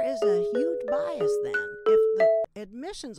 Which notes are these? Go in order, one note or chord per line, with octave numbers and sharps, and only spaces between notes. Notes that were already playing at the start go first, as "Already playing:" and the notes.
Already playing: E5
G#4
B4
D5
G#4
F#6
A4
E5